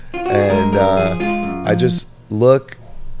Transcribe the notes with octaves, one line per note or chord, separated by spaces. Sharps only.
F4
F#4
G#4
G#3 A#4
F#2 A#4
F3 G#4
G#3 F4
F#2
F3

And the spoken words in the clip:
and uh, I just look